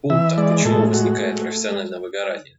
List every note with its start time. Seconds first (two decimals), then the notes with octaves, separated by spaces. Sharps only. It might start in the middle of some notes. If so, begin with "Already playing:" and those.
0.10 E3 E5
0.38 G#3 D5
0.65 A2 A4
0.93 G#3 F#4
1.21 A3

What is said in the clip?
пунктах, почему возникает профессиональное выгорание.